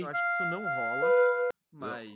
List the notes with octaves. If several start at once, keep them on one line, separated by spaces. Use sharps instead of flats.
F5
F5
B4